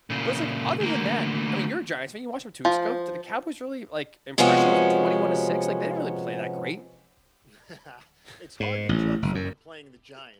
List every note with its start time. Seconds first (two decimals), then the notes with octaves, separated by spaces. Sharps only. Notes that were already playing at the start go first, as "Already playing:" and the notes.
0.10 A#2 C#3
0.80 D2 A#3
2.65 F3
4.38 C3 F3 G#3 B3 C#4 F#4
8.60 G#2
8.89 A1
9.22 F#1
9.35 F#2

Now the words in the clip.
But it's like, other than that, I mean, you're a Giants fan. You watched them two weeks ago. Did the Cowboys really like impression? Was it 21 to six? Like, they didn't really play that great. it's hard to judge someone playing the Giants.